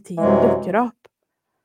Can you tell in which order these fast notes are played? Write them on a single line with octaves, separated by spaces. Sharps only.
E3 G#3 C3 F#2